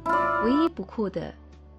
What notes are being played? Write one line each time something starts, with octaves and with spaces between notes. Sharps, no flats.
E4 F4 D5